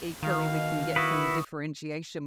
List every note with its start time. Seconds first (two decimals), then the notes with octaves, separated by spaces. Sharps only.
0.23 B2 D#3 F5
0.96 E4 F#4 B4 C#6 D#6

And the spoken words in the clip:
equally we can get some differentiation